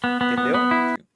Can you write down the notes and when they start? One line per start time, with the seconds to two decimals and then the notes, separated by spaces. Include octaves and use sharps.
0.04 B3
0.21 B3
0.38 B3
0.54 B3
0.71 E4